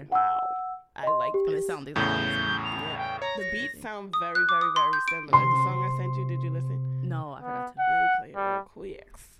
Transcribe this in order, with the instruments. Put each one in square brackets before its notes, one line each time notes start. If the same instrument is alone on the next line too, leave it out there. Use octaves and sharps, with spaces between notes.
[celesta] F#5 E6
D#5 C6
G4
[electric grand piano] E2 A2 C#3 [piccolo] G6
[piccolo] F7
G5
[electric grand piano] C#5 [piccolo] A#5
[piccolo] A#6
[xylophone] D#6
F#6
D6
D#6
C6
G6
D7
[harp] C3 [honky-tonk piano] C6
[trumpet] B3
F#5
G3